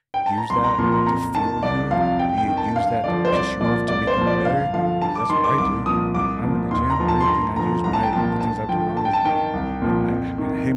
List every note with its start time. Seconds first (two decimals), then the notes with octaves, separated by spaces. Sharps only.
0.14 G5
0.26 A5
0.38 A#5
0.50 C2 C6
0.64 A#5
0.78 A#2 F3 C6
0.92 A#5
1.06 F2 A#5
1.35 D#3 A5
1.63 C2 D5
1.91 C3 F3 F5
2.19 F2 G5
2.38 G5
2.48 D#3
2.57 A5
2.76 G2 F5
3.04 D3 F3 D5
3.25 C5
3.32 C2 D5
3.61 A#2 F3 D5
3.88 C2 D5
4.07 C5
4.17 A#2 F3
4.27 D5
4.45 G2 F5
4.73 D3 F3 F5
5.02 G2 A5
5.15 D6
5.30 D#3 C6
5.44 D6
5.58 C2 D6
5.86 A#2 F3 D#6
6.14 C2 D6
6.43 A#2 F3
6.71 D#2 C6
6.90 A#5
6.99 D3 F3
7.08 A5
7.20 C6
7.28 G2 A#5
7.56 D3 F3 A#5
7.84 C2 A#5
7.93 A5
8.03 G5
8.12 A#2 F3 A5
8.40 G2 A5
8.69 D3 F3 G5
8.97 G2 A5
9.05 G5
9.13 A5
9.25 D#3 G5
9.53 C2
9.82 A#2 F3
10.10 F2
10.38 C3 D#3